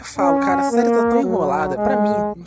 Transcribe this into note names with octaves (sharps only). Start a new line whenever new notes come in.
C#4
A#3
F#3
G#3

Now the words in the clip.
eu falo, cara, essa série tá tão enrolada. Pra mim, não